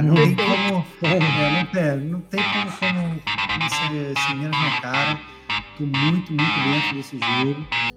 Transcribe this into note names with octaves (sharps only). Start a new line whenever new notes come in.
A2
A#2
A2
A#2
G#2
A2
G#2
G#2
G2
G#2
G#2
G#2
G2
G#2
A#2
D3
C#3
B2
C3
A#2
B2
A2
G#2
G#2
A2
G#2
G2
G#2
A#2
A2
A#2